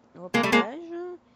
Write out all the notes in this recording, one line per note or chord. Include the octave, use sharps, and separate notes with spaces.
G#3 A#3
G3 A3
G#3 A#3